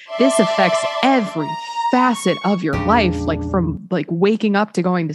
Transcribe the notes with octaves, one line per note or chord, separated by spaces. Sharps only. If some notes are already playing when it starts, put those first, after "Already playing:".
D5 E5 A5 C6 D6
A#5
C#6
A#1 E2 C#3 G#3 D4 G4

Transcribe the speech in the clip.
this affects every facet of your life, like from like waking up to going to